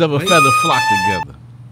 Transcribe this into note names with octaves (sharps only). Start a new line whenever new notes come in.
D#6
A5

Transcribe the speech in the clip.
of a feather flock together.